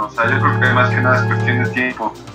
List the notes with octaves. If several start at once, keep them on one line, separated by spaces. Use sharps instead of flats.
A2 F#3 A4 G#5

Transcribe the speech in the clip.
O sea, yo creo que más que nada es cuestión de tiempo.